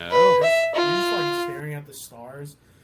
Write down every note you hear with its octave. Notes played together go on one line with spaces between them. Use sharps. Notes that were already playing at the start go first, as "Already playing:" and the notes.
B4
E5
F4